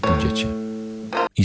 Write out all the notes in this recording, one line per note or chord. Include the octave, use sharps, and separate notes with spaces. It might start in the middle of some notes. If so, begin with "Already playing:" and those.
A2 C#5
F3 A#3 F4